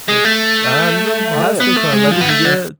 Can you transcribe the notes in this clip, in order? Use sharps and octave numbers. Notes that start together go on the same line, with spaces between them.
G#3
A3
B3
A3
G#3
F3
B3
A3
D3